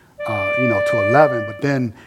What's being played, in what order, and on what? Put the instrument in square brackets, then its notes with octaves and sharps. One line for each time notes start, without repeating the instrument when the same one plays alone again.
[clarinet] D5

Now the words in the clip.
uh, you know, to 11. But then